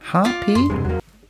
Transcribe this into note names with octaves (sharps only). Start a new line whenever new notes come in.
F4 D6
F#2 C6
E1 C2 G2 C3 G#3
E2 F#3 A#3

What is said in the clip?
HP?